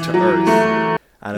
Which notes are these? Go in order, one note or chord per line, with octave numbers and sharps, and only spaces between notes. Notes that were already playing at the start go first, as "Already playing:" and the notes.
Already playing: E3
F#3
A3